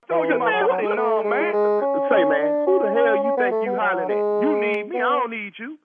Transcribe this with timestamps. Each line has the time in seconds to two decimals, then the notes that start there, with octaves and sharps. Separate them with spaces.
0.10 E3
0.40 E3
0.53 F#3
0.68 F#3
0.83 G#3
0.97 A3
1.24 G#3
1.53 G#3
1.81 C#4
2.09 C#4
2.38 D4
2.67 C#4
2.95 C#4
3.24 C#4
3.37 B3
3.51 A3
3.66 B3
3.81 F#3
4.08 G#3
4.94 B3